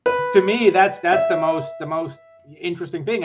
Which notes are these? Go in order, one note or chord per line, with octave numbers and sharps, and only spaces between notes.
B4
E5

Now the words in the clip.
To me, that's that's the most the most interesting thing.